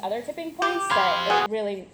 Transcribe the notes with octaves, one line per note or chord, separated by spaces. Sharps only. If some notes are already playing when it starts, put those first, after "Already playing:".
G4
C4 F5 B5 C6 G#6
B2 G#4 F#5 G#5